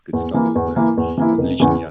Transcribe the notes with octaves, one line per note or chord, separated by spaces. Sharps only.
E2
E3 A#3 E4
E2
E3 A#3 E4
E2
E3 A#3 E4
F1
E2 C#3 E3